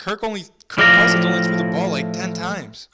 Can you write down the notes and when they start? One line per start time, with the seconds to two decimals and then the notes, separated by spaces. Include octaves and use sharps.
0.78 A2 F3 D5 F5 F#5 A#5